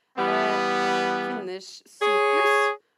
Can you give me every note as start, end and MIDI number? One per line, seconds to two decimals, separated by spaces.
0.17 1.42 52
0.17 1.42 55
0.17 1.42 59
2.01 2.69 68
2.01 2.69 73